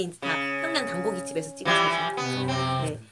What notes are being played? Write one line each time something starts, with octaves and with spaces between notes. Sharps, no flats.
C#3
E3 F3 G3
B3
C3 C4